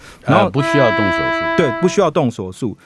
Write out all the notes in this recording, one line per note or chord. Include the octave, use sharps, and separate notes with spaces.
E4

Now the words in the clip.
然后呃不需要动手术，对，不需要动手术。